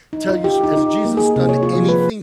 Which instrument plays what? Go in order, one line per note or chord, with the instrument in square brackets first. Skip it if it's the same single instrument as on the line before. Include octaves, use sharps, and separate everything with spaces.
[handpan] D#4
F4
G4
D#4
D#4
A#3
G#4
C3
C#5
F4
F3
B4